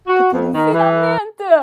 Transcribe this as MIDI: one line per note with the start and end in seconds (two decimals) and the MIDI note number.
0.07 0.28 66
0.32 0.48 41
0.53 0.70 51
0.72 1.15 52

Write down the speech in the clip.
Catarina. Finalmente!